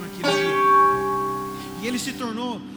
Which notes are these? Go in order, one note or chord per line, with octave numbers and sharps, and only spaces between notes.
C#4 G4